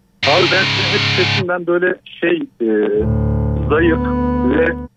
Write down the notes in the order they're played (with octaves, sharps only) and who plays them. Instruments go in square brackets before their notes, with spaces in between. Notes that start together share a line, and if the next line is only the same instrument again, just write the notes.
[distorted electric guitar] G#2 C#3
[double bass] D2 A2
D2 B3